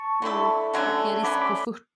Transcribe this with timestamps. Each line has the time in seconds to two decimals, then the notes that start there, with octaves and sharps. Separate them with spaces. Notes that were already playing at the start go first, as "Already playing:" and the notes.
Already playing: A5 C#6
0.22 D3 A3 E4 A4
0.73 D3 F#3 A3 C#4
1.24 D3 F#3 A3 C#4 B5 D6
1.41 B5 D6